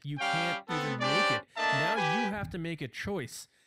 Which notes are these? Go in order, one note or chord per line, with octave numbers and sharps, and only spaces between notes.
G3 C#4 F5 G5
B3 C4 A4
C#4 D4 G4 C5 D5
A3 A#3 D4 D#5 E5 A5
G4 B4 G#5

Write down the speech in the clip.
You can't even mm-hmm. make it. Now you have to make a choice.